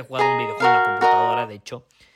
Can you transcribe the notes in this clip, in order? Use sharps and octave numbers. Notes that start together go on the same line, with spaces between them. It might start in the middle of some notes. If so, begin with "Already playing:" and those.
G#4 D#5 A#5
F#4 A#4 F5
F#4 A#4 D#5 A#5